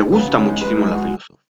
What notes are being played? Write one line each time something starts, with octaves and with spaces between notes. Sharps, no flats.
C#3 B3
C#3 B3
C#4
G#3
D#4
G#3 B4
G#3 D#4
G#3 F#4